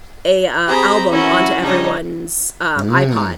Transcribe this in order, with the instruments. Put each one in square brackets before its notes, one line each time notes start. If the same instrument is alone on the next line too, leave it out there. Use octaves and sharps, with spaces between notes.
[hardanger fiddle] C4 [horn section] G4 G#4 [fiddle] A#5 B5
[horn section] E3 E4 [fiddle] C#4 A#4 [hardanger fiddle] F#4
[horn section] C#3 F3 G3 [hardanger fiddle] D4 C#5 [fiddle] D#4 D#5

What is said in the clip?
a uh, album onto everyone's um, iPod.